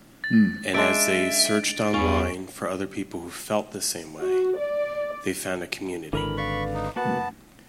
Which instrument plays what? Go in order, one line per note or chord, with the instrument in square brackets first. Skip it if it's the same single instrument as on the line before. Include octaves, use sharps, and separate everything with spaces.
[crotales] A6
[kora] G#3 D4 D5 [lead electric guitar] E5 [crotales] D7
[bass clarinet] E2 [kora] C#4 [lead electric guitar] F4 B4
[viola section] F#4
D5
[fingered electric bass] G#1 D3 [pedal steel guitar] E3 A#4 B5
[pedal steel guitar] B4 D5 F5 [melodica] B5 C#6
[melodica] D#4
[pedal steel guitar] A#3 F#4 B4 [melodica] B3 A5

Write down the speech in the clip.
Mm. And as they searched online for other people who felt the same way, they found a community. Mm.